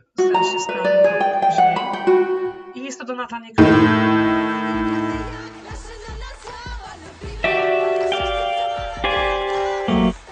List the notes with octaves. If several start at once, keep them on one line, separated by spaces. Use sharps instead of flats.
F#4
A#5
B4
D5
G#4
G5
G5
F#5
B5
G5
F#4
A2 D#3
F#4 G4 D5 E5
D5 F5 G5
G4 C5 D5 G#5
F#3 A3 A#3